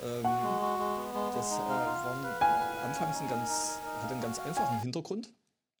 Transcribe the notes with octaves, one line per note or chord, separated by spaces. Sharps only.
F#4 F#5
G#3
F#4
G#3
B3
G#3
G#3
D#4
F5
F4
F5
B4
F5 G#5
B4
F5
C#4
D#4
A#4
D#4
A#4
D#4
F5
F#4
F5
C#5 G#5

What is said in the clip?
Ähm, das äh, war anfangs ein ganz, hatte einen ganz einfachen Hintergrund.